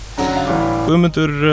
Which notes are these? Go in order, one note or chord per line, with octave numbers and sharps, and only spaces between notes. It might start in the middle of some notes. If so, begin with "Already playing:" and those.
F#2 D3 F#3 A#5
F#5
F5
A2 E3 G3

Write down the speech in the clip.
Guðmundur